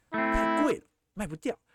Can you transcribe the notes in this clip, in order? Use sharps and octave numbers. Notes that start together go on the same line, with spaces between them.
A3 C4 E4